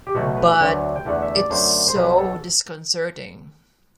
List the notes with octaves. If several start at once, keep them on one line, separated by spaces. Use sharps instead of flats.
G4
B1 B2 A3 F#4
B4
D2 D3 F#3 A3
G5
E2 D3 A3 F#5
E5
D5
F#2 D3 A3 C5
C5
B1 B2 F#3 B4
A4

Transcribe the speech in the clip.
But it's so disconcerting